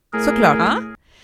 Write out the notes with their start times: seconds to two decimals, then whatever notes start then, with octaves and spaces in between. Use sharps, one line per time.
0.13 A2 G#4 A#4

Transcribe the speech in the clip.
Såklart. Ja.